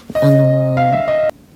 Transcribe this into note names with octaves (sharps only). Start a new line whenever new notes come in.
D#5
F5
E5
D#5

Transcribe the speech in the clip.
あの